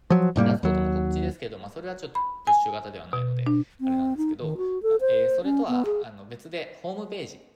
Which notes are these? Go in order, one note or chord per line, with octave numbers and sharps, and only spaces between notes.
F3 F#3
F1 A2 G3 A#3
D#2 F#3
B5
G#5
B2
D4
C4
D#4
D#3
F#4
A4
C5
C#4
B3
G#4